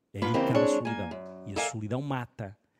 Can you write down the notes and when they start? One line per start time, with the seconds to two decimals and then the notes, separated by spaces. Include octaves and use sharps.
0.22 A#3 B3 D4 F4 B4
0.34 C#3 E3 A#3 C4 D#4 G4
0.54 G#3 C4 D4 C#5
0.85 A#3 G#5
1.11 F#2
1.56 A4 A#4 D5 E5 F5 G#5